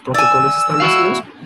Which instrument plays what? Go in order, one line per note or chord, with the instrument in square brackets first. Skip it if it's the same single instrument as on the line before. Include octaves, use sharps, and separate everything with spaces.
[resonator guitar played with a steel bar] D5 G#5 [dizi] E6
[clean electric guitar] E4 F#4 F5